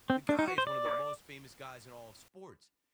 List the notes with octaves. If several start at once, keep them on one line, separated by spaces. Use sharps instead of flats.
C4
D4
D#4
F#4
C5
D5